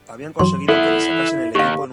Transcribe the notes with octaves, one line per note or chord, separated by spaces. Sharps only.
G2 E3 F#3 C6
E4 A4 E5 F#5
D#2 G4 F5